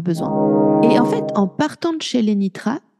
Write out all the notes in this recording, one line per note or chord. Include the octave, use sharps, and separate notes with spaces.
C#2 D#3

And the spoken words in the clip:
besoin. Et en fait, en partant de chez Lenitra,